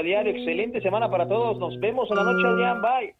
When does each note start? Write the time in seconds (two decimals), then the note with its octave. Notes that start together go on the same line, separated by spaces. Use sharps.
0.15 B3
0.78 B2
2.12 F#3 D6 F6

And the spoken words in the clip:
a diario. Excelente semana para todos. Nos vemos en la noche, Adrián. Bye.